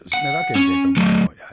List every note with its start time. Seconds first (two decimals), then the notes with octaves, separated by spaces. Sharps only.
0.13 F#5
0.55 C#4
0.97 F#3 A3